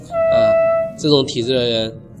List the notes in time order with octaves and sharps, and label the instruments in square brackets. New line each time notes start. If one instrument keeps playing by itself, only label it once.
[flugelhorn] E5